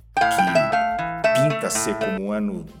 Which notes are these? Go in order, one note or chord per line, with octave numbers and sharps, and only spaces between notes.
G5
A2 F5
G5
A2
E5
A3 F5
E3
A3 E5
A3
A2
A3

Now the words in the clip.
que pinta ser como um ano